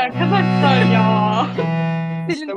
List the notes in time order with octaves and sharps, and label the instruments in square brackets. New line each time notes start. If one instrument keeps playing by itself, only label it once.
[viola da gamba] B2 F#3 F#4
E3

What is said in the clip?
arkadaşlar ya. Selin İşte bu.